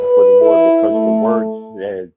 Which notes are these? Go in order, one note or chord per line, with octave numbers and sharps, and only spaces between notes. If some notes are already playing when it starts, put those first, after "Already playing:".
Already playing: B4
E4
A3